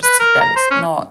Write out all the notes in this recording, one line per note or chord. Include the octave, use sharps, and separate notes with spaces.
B4
A#4
A#5
C5
C#4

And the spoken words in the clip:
расцеплялись. Но